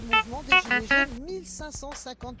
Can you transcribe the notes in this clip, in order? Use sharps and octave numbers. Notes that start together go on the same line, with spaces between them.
A4
F#4
B3
C#4